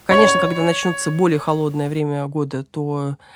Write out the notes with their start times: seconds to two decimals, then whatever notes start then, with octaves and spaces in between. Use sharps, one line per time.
0.11 C#5